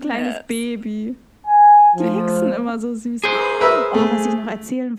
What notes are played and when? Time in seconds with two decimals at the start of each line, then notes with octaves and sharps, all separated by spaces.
1.46 G#5
1.96 F3
3.24 G#4 C5
3.61 A#4 B4 E5
3.94 A3